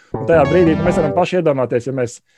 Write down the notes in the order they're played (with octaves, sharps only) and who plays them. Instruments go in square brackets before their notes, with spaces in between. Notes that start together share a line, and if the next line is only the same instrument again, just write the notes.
[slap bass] A2
E2 G2 C3
[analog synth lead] C#5
G3
[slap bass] E1 A#1
G2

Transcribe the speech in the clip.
un tajā brīdī nu, mēs varam paši iedomāties, ja mēs